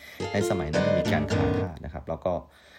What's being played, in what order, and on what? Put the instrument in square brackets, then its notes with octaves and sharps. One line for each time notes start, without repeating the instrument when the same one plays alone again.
[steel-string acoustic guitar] G#4 A4 F5
F4
D3 F#3 B4 C5 D5 D#5
G#2 F3 G3 A3 D4
F#2 A2 D3 D#3 B3